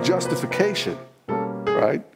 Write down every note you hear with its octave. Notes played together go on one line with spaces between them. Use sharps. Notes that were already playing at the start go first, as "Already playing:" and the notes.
Already playing: C3 F3 A#3
B4
B4
B2 G3 A#3 C#4 A4
G#4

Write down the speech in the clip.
justification, right?